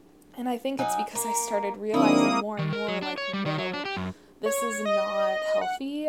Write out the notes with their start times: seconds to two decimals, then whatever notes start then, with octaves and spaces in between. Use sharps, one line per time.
0.79 F#3 D#4 G#5
1.15 A#3 A#5
1.94 D#3 F#3 A#3 C4 D4 E4 D#6
2.59 D#3
2.73 A#4
2.88 F#3
3.02 D4
3.18 C#5
3.33 G3
3.46 D#3
3.58 F#3
3.74 D4
3.85 G4
3.97 F#2
4.46 C#5
4.85 D#5
5.61 F#5